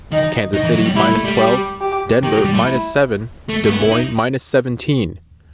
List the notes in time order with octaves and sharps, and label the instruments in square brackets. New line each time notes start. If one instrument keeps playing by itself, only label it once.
[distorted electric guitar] D#3 [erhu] D#4
[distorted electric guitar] D#3 [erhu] D#4
[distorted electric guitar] E3
F#3
G3
[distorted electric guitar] G3 [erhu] E4
[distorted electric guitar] A3
G3
[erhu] G4
G4
[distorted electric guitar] D#3 [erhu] G4
[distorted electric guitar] F#3
G3
A3
[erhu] E4
[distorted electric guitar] A3
A3
B3
E4
D#4